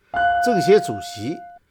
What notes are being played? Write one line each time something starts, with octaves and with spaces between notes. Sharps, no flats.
F5 F#6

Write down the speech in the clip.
政协主席